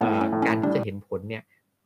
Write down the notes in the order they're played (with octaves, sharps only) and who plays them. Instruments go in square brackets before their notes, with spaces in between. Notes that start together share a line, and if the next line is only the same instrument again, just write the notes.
[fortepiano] A2 [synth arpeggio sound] B3
[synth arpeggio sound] C#4
[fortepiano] A2
[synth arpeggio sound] C#4
[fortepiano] G3 [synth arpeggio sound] D4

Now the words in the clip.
การที่จะเห็นผลเนี่ย